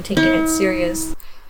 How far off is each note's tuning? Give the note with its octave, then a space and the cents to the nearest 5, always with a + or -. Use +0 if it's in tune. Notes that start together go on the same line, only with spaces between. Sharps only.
E4 -45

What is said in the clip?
taking it serious